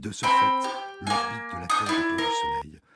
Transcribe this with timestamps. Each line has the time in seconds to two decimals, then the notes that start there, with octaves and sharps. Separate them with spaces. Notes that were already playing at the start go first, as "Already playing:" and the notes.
0.23 C4 G5 B5
0.64 G4
1.07 A#3 G#5
1.70 D#6 G6
1.86 E4 D5
2.18 A#4